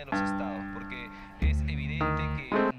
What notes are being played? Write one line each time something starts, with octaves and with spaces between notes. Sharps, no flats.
G2
D2
D#3
G#3 A3 C4